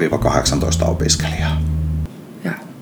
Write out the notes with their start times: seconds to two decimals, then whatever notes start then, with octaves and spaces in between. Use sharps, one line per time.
0.12 A2
0.21 A#1 A#2
0.34 B1 B2
0.47 C2 C3
0.59 E2 E3
0.99 D#2 D#3
1.19 D#2 D#3
1.39 D#2 D#3